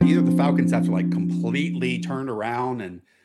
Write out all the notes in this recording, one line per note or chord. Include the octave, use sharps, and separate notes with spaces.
F3 C4 D4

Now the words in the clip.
Either the Falcons have to like completely turn around and,